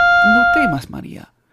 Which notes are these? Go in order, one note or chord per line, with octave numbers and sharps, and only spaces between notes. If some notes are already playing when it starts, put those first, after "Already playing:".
Already playing: F5